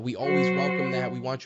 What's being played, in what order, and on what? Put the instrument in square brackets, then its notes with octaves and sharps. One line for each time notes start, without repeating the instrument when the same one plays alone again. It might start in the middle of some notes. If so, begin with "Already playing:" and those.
[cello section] F#3 F#4 C5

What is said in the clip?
we always welcome that. We want